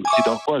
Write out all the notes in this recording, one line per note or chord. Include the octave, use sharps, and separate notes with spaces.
E5 G#5 C#6 D6